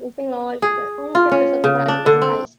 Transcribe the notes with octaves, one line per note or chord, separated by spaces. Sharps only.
G#4
F4
C#4
C#3
D4
D3
C4